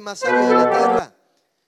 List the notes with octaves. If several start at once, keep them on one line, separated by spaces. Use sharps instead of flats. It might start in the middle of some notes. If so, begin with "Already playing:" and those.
C5
B2 B4
A4
F#3 A#3 G4